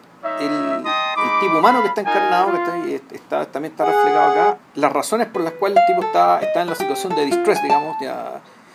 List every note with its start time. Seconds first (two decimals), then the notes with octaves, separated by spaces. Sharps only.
0.24 D#4 C#5 E5
0.85 D#5 G5 A5 C6 D#6
1.16 G#3 D#4 B5 D6
1.62 A4 F5 B5
2.05 D#4 F4 A#4 G#5
2.45 F4
3.81 G#4 F#5
5.34 B4
5.76 F5
6.01 A4
6.42 D#5
6.68 B4
6.80 G4
7.10 A4
7.31 F4
7.56 G#5
7.70 A5